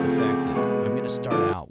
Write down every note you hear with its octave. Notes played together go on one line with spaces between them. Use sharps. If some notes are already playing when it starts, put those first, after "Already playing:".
Already playing: D2 C#3 F3 A3 C4
D6
B2 G#3 B3 C#6
D3 F3 D6